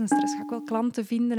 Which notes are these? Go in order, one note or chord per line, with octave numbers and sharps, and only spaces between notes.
D4